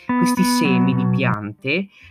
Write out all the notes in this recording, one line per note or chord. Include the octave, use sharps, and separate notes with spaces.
B3
B3
F#3
B2